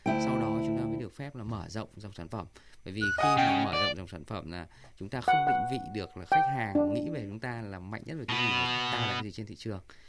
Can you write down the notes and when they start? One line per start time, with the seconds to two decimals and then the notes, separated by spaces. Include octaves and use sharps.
0.06 D2 E4 G5
3.01 F#6
3.18 D#5 F#5 G#5 D#6
3.37 C#3 G5
3.73 D5 D6
5.28 F#5
5.47 F#5
6.32 G5
6.75 D4
8.29 B2 B3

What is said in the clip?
Sau đó chúng ta mới được phép là mở rộng dòng sản phẩm. Bởi vì khi mà mở rộng dòng sản phẩm là chúng ta không định vị được là khách hàng nghĩ về chúng ta là mạnh nhất về cái gì và ta vâng. là cái gì trên thị trường